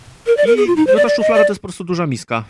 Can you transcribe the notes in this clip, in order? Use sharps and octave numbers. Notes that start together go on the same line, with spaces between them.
A#4
D5
A#4
G#4
F4
D#4
C5
D5
D5
D#5
D5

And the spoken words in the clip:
i no ta szuflada to jest po prostu duża miska.